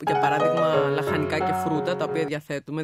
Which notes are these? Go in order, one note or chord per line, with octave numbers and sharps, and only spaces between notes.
C#3 G#5
F#5
G#5
B3 D#5
D#5
C#3 C#5
F#2
F#3 F#4
C#3
C#3